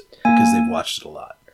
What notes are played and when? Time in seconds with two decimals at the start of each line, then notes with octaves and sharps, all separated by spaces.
0.25 A#3 G#5